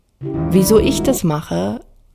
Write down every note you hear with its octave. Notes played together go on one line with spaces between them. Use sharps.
C#3 E4 G4
D#2 G#2 D#3 E3 F4
G2 D#3 G3
G#3 C4 E4 A#4
F4 F#4